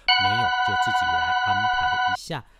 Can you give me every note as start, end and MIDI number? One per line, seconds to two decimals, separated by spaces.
0.09 2.15 78
0.09 2.15 83
0.09 2.15 90